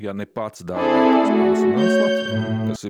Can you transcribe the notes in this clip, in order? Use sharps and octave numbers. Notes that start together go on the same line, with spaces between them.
C4 D4 E4 G#4 A4 D5
A3 F#4
C#5 G6
A2